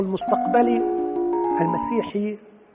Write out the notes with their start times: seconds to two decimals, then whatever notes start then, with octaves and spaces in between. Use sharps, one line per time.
0.21 F5
0.28 B3 F#5
0.46 D4
0.63 F4
0.80 G#4
0.98 D4
1.16 F4
1.33 G#4 A#5
1.44 G#5
1.51 D4
1.57 A#5
1.68 A#3 B5
1.86 D4